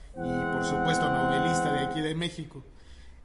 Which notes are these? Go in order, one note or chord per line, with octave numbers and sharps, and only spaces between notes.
E2 G#3 C4 C5 F#5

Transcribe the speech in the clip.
y, por supuesto, novelista de aquí de México.